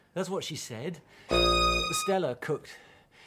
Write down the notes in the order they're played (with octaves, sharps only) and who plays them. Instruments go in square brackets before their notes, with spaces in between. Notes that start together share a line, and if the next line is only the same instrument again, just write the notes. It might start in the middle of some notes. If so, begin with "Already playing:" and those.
[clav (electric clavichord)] A#1 [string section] D#6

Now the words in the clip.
That's what she said. Stella cooked